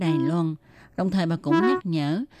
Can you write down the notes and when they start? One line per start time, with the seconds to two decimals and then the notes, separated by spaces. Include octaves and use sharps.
0.03 E4
1.49 E4
1.62 F#4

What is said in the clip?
Đài Loan. Đồng thời bà cũng nhắc nhở